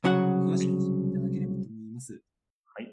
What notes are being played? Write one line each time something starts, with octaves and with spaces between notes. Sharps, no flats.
C2 C#3 F#3 F#4 F#5